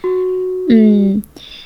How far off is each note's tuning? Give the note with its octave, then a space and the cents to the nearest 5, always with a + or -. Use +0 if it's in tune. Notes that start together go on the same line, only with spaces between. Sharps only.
F#4 -5